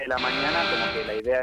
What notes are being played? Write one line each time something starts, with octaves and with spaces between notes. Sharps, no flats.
E3 G3